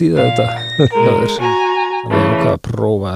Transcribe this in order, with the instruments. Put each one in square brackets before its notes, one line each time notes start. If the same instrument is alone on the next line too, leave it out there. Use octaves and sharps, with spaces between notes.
[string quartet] A#2 F5
A#6
G#3 A#4
F#4 G#5 A#5
E2 C#3 E3 A3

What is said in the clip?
þýða þetta Mm. það er Mm. Þannig að ég ákvaða að prófa.